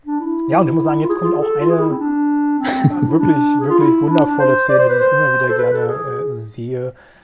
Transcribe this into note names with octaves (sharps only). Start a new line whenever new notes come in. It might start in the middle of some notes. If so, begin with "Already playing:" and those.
D4
E4
F4
G#4
F4
G#4
A4
F4
G#4
E4
C4
D4
C4
D4
E4
D4
G#4
F4
E4
D4
D4
C5
D5
C5
B4
C5
A4
B4
A4
G#4